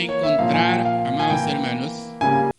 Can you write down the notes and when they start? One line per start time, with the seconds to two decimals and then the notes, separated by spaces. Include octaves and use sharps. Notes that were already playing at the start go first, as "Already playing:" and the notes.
Already playing: E3 A#3
0.09 C#5
0.23 E5
0.38 A#2 F3 A#3 F5
0.54 G#5
0.69 G5
0.85 F5
1.20 G#5
1.30 E3 A#3 G5
2.21 C#3 G3 A#3 G#5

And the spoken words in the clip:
encontrar, amados hermanos,